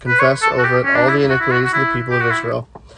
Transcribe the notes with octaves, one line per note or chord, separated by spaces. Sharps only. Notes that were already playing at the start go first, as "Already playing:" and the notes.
B4
C#5
A4
F#4
G4
C#4
D4
E4
F#4
E4
F#4
F#4
E4
G4
F#4
E4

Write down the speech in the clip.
confess over it all the iniquities of the people of Israel